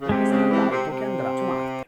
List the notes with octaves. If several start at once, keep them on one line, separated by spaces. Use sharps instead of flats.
C#3
C3 G#3 C4 G4
C#3
E2 E3
C3
C3